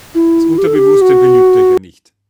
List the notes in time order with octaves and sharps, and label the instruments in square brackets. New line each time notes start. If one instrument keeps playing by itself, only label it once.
[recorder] E4
G4
A4
G4
F#4